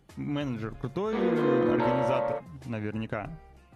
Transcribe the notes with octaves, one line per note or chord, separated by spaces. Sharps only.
A#3 B3 F4
D#3 A#3 B3 F4 B4 C5
A4 C#5 D5 F5 A5 A#5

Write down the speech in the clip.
менеджер, крутой организатор, наверняка.